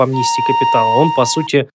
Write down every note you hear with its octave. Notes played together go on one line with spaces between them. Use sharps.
A#5